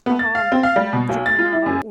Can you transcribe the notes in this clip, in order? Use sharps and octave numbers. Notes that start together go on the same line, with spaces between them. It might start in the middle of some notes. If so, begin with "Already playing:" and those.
B3
A6
F5
C4
F5
G3
B2
B1
A6
F4
E4
F#2